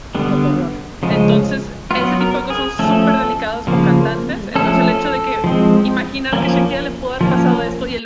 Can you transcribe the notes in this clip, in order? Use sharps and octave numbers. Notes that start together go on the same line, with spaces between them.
D3 G3 B3
C#3 F3 G#3 C#4
F#3 B3 F4
A#4
G#4
F3 A3 C#4 A4
C#3 F3 A#3
F3 A3 C#4 A4
F3 G#3 C4
F3 A#3 C#4
F3 A#3 C#4